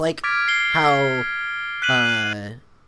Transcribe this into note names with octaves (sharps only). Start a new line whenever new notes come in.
D6 F6 G#6 A6 B6 D7
C7 G7
F#6 B6 D#7 F#7